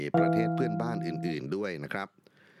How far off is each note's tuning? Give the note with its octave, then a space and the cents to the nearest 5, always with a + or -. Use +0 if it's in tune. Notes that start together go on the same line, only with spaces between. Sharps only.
E3 +5 F5 +0